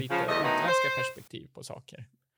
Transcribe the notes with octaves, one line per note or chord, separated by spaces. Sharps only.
C#3 F3
E2 G3 A3 D#5
A2 D#3 E3 F#3 B3 D#4
C5